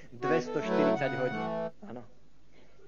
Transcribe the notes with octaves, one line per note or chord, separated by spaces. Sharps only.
B2 F#4
A4
F#3 A3 E4
B4
C#3 F#5
E3 A3